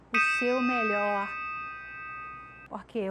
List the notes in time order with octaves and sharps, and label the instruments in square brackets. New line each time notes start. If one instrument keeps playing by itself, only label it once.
[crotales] D#6 G6 B6 C#7 D#7 E7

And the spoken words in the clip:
o seu melhor. Porque